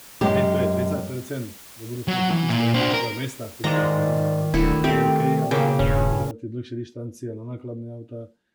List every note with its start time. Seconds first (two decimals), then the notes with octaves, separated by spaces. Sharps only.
0.21 F#2 G#3 G4
2.08 F#3
2.31 E3
2.49 A#2
2.74 D4 C5
2.94 A#4
3.64 G#2 D#3 G#3 F4 D5 A#5
4.54 D#1 D2 D3 E4 C#7
4.84 A3 C4 G4
5.51 C#3 A#3 C#4 G5
5.79 D#1 G2 C#4